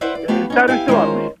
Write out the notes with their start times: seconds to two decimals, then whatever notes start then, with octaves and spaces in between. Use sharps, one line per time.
0.01 E4 B4 C5 D5 E5 F#5
0.15 D5
0.28 A3 B3 G4 F5
0.50 C#4 D#4
0.68 E4 G4 F5 G#5
0.88 D#3 G#3 C#4 F4 A#4 C5